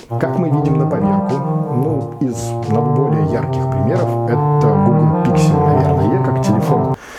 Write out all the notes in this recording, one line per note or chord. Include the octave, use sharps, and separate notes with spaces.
A#2
C3
D3
D#3
F3
G3
F3
D#3
D3
A#2
A#2
D3
D#3
C3
C3
A#2
D3
G3
D#3
F3
D#3
D3
C3
D3
C3
G3
F3
D#3
D3
C3